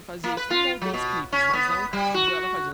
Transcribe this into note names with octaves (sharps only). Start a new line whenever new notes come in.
A#3
B4
F4
F#3
B2
C#4
B3
G3
F#4